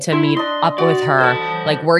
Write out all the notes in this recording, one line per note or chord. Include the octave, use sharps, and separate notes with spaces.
E4 C6
D4 D#5 C6
F#4 D5
A4 C5 A5 B5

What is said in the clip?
to meet up with her, like were